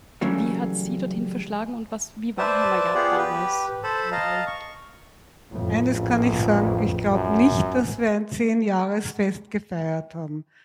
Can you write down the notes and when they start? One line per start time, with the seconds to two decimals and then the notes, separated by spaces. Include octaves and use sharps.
0.21 C#3 E3 F#3 G3 A3 A#3
2.38 B4 C5 D5 E5 A5
2.94 B3 F4 G4 G#4 D5 F#5
3.17 G4 B4
3.83 A4 C5 A5 B5
4.12 D#5 F5 A5 A#5
4.47 C#6
5.51 A1 F2 A2
5.91 A#1
7.13 F#2